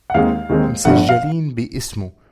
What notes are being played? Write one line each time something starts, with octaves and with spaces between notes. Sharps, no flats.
F#5
D#2 D#3 G#3 C4 F5
D#2 D#3 G#3 C4
G1 G2 D3 F3 A3 F#5
F5